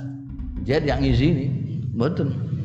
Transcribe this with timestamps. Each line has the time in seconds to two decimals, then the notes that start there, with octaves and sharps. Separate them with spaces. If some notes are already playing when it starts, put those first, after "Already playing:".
Already playing: C#4
0.29 C#4
0.39 C4
0.47 B3
0.56 C4
0.70 A#3
0.80 E3
0.91 D3
1.01 C#3
1.11 C3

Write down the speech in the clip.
dia yang ngizini betul